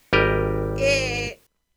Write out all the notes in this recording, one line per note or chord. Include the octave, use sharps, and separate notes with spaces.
G#1 G3 G4 A#4 D#5